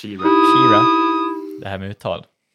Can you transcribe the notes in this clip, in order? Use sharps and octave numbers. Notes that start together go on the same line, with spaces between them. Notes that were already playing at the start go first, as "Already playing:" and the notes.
D#4 E4 G4 D#6